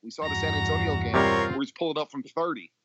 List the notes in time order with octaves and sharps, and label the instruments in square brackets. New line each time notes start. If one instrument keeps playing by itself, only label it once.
[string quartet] E2 G2 F#4 [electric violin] A#5
[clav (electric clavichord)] C3 G3 [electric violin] C4 F4 [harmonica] A#4 C#5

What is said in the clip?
We saw the San Antonio game where he's pulling up from 30.